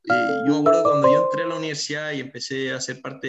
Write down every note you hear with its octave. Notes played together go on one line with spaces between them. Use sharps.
D5 F5 F6
A4
D4
A4 E5 E6
D5 D6
C5 D5 C6